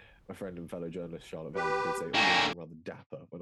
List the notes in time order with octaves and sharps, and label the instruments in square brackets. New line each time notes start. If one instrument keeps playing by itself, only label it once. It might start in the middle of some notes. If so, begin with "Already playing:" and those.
[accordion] G4 B4
[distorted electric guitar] D3 A#3 [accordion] G5 G#5 C#6